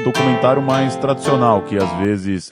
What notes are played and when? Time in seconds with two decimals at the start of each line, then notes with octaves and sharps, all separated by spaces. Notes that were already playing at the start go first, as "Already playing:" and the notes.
Already playing: A4
0.14 A2 E3 A3 C4 G4
0.69 C3 F3 C4
1.24 D3 A3 C4
1.80 E3 A#3